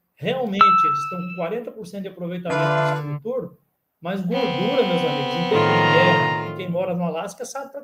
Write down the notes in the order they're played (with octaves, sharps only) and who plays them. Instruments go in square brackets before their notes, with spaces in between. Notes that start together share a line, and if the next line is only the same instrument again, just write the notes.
[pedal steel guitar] E6
[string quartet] D3 [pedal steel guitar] D4 F4 [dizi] B4 [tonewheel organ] E5
[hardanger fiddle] B3 C4
[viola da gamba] A2 D#3 F4 [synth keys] A4 [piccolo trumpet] A#5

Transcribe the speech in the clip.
Realmente, eles estão com 40% de aproveitamento no segundo turno, mas gordura, meus amigos, em tempo de guerra, e quem mora no Alasca sabe para